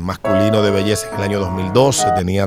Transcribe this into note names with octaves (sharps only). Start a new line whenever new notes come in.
G#2 C#5 E5
A3
G#2
D#3
G#3 D#5 F#5